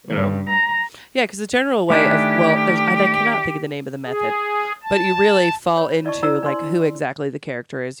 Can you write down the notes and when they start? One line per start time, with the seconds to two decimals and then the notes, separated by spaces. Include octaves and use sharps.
0.12 G2
0.48 A#5
1.90 D#3 A3 D4 E4 G4 G#5 F#6
4.06 G#4
4.84 A5
5.77 C#5 B5
6.05 E4 D5 D#5 A5 C#6
6.22 E4 C5 D5 A#5 E6
6.43 D4 D5 C6
6.63 E4